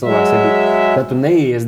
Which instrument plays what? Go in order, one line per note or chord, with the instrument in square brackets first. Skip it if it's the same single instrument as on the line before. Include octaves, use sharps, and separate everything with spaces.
[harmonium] F#3 G#3 E5